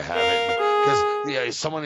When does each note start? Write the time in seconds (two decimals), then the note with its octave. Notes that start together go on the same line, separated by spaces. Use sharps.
0.13 A#4 F5
0.58 G#4